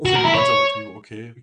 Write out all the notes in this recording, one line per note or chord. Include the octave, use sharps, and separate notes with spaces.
F#4
A#4
E4
C#5